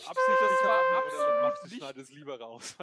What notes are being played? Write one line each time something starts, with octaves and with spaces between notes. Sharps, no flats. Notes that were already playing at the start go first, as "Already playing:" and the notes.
C5
D5